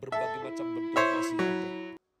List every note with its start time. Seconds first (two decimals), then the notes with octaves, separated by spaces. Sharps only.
0.12 A4 E5
0.48 E4
0.96 C5 C#5 E5
1.39 F#3